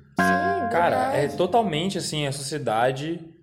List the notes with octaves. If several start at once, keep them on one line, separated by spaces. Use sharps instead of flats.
F#2 F5 C6 G6 G#6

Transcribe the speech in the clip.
Sim, Cara, verdade. é totalmente assim a sociedade